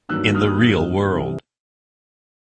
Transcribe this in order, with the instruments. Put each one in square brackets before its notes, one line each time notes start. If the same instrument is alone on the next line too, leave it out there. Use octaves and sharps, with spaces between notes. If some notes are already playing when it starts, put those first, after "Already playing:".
[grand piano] G2 D#3 F#3 A#3 D#4 E6 F#6
D#6 F6
C3 E3 G3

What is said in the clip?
in the real world.